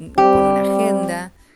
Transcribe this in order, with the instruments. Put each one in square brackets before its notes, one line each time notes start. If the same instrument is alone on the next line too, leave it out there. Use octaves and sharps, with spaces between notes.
[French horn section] G3 C4 [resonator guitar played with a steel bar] G4